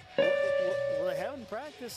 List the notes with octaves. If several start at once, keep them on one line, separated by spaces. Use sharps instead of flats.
C#5 D5